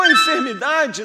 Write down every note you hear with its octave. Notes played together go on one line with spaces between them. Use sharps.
G6
A6
E6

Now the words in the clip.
a enfermidade